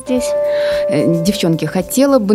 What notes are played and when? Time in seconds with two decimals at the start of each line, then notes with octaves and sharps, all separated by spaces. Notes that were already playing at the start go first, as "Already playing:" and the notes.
0.06 G3 D4 E4 F4